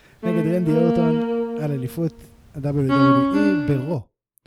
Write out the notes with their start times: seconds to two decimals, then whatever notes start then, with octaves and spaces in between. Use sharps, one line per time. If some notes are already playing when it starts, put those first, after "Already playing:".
0.23 A3
0.67 A#3
2.89 C#4
3.34 D4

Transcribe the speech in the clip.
נגד רנדי אורטון על אליפות ה-WWE ברו.